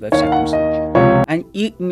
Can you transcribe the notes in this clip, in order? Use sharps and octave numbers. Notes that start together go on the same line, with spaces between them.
D#2 D#3 C#5
F5
F#5
D#5
C#2 C3 F3 C#5